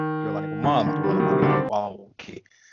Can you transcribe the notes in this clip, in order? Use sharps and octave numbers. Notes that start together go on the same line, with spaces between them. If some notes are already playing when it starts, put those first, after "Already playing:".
Already playing: D#3
D3
D#3
G3
F#3
D#3
C3
D3
D4
C4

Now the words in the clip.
joilla niin kuin maailma tulee olemaan vielä niin kuin auki,